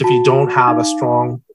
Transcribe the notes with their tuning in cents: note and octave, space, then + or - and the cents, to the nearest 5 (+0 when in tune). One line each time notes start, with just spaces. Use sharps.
F#4 -20 A5 +0
D#4 +0 F5 -25 D6 +10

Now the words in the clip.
if you don't have a strong